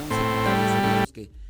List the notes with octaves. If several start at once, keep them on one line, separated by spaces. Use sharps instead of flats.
A2 C4
G3
A2